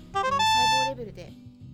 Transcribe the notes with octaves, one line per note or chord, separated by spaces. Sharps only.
G4
C5
C#5
A5